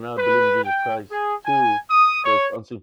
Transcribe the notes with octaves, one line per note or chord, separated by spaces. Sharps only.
B4
G5
G#4
G#5
D#6
C#5